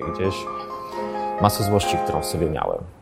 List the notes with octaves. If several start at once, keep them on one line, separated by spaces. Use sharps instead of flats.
A#2 G#3 C4 D6
C6
D6
C6
A#2 G#3 C4 A#5
G#5
D#5
F5
A#2 G#3 C4 G5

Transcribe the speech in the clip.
Gdzieś masę złości, którą w sobie miałem,